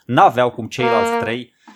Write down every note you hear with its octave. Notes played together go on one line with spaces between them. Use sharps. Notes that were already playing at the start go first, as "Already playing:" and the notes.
A#3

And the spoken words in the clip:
n-aveau cum ceilalți trei